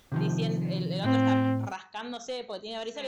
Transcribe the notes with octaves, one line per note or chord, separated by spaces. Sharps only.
C3 D#3 F3
A2 C4